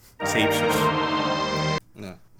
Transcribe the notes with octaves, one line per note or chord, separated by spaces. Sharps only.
G2 D#3 G3 A#3 D#4 A#4 A#5
D#2 D3 A3 D#4 C5 C6
D#2 D#3 G3